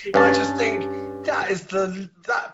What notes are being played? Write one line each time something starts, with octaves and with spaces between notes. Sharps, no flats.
G2 C#4 A5